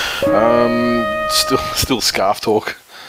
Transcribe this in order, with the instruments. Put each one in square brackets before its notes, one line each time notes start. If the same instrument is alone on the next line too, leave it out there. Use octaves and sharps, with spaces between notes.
[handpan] D#4 C#5 [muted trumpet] D#5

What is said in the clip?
Um, still, still scarf talk